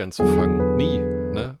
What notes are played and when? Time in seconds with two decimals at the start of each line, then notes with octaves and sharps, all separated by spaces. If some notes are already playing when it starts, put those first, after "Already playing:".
0.19 E2 D3 F#3 G#4
0.39 G#4
0.60 B4